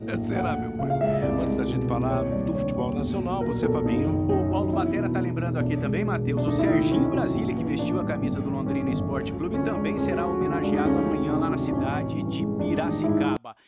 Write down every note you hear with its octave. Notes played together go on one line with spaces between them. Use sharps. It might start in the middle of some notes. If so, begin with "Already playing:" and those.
Already playing: A#1 A2 F#3 D#5
A#1
D2 F#5
F3
C#3 F5
F5
G#3 E5
D#5
C2 D5
G#3
B2
C2
D#2 C#5
G3 D5
D3 C#5
D#2
B1
F#3
A#2 A#4
B1 A4
F#1 D#4
D#3
F#2 D#4
F#3
E1 E4
B2
E2
E1
B1 D4
G#3
B2
B1
D4
D2 D#4
E4
D#3 D#4
D#4
C3 C#4
F#3
A#1
E3
A2 D4
G3
G1
D#3
F#2 C#4
G1
D2
F3
D3 C#4
G#3 D4
D2 C#4
F#4
F3
F#4
D3 F#4
F4
G#3 D4
D#4
D2 C#4
D#3
C3 D4
F#3
D4
A1 C#4
E3
G2
G#3
A1 D4
D4
D#3
D#4
G#2 E4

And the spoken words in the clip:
Será, meu pai? Antes da gente falar do futebol nacional, você, Fabinho. O Paulo Batera tá lembrando aqui também, Matheus, o Serginho Brasília, que vestiu a camisa do Londrina Esporte Clube, também será homenageado amanhã lá na cidade de Piracicaba.